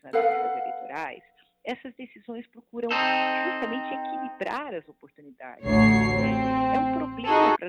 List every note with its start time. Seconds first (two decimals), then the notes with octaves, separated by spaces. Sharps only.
0.13 A4 B4 F5 F#5
2.91 C4 D#4 A4
5.64 A1 D2 C#5 C7
6.17 C4
7.25 D#4 F#4 G#4 A4